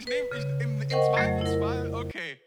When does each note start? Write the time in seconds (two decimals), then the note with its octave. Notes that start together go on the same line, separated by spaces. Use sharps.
0.07 B4
0.31 C#3
0.90 A#4 C5 D#5 F#5 G5 C#6
1.16 F2 F#3 A3
1.41 E4 A#4